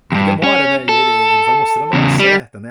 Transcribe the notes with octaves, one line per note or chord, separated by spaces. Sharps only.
E2 G2
C#4
A4
E2 C#3
G3